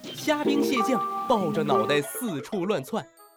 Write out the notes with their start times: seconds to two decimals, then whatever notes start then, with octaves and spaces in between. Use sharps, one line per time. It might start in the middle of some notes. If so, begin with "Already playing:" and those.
0.45 A3 E4 G4 A#4
0.77 G5 D6
1.41 G#3
1.71 G4 D6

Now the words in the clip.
虾兵蟹将抱着脑袋四处乱窜，